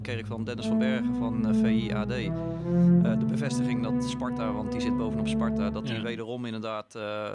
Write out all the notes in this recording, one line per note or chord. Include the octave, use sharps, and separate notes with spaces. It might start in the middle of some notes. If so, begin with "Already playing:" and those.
Already playing: A1 G#2
A3
C2 B2 B3
A3
G#3
E3
D2 C3 F3
A3
B3
B3
D2 C3 B3
B3
A3
F1